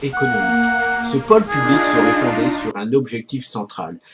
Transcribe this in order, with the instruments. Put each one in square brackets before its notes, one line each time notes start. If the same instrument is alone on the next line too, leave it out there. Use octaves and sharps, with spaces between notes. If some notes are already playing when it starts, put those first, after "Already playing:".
[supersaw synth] A#3 [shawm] F#5
[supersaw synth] D4 D#4 F4 [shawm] G#4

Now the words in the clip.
économique. Ce pôle public serait fondé sur un objectif central,